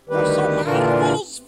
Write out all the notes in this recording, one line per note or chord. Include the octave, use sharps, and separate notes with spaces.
D2 D#3 G3 G4 B4
A#2 D3 E3 D4 F4 A#4